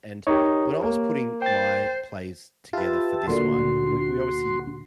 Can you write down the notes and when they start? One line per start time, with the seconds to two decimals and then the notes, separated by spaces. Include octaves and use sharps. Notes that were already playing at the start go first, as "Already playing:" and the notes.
0.27 D#4 G4 A#4 C#5
0.83 A#3
1.42 C5 G5 A6
2.73 F4 G4 B4 E5 A5
3.28 D2 A#2 D3 F#4 C6